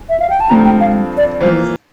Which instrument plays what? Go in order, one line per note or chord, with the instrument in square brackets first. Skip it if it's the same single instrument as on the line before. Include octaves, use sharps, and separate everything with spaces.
[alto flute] E5
F5
G5
A5
[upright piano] G2 D3 F3 C4 [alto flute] A#5
[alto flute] G5
F5
D5
[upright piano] E3 A#3 F4 [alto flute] C5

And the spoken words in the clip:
Hmm. Hmm.